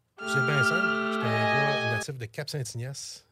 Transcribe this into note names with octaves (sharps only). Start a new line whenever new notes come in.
A3 G4 F6
D#5 G#5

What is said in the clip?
Euh, c'est bien simple. J'étais un gars natif de Cap-Saint-Ignace.